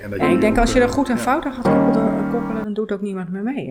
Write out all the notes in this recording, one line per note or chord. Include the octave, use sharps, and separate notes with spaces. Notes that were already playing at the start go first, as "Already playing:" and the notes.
A3 C4 F4 A4
D#3 G3 A#3 C#4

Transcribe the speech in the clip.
En dat ja, je ik denk ook, als je er uh, goed en ja. fout aan gaat koppelen, koppelen, dan doet ook niemand meer mee.